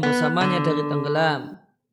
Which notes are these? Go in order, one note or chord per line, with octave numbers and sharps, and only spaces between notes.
B3
D3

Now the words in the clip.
yang bersamanya dari tenggelam.